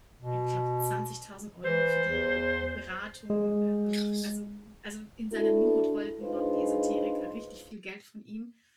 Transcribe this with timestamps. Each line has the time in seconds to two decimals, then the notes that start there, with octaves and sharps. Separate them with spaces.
0.22 B2
1.64 E3 C5
2.09 E2
3.30 G#3
5.33 D4 E4 F#4 A4
6.22 G#3 D4 D#4 F4 B4 C5